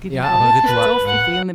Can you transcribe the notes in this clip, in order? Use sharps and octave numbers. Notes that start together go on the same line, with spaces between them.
A5
B4
F#5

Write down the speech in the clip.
gibt ja, aber wirklich Ritual, so in vielen